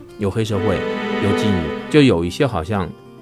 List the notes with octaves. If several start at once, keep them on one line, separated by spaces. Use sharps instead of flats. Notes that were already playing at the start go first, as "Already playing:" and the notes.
G3 G#3 B3 A4 D#5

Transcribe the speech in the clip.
有黑社会。有妓女，就有一些好像，